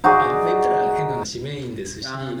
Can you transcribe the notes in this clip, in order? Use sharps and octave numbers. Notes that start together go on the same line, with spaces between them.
D#4 F#4 G#4 D5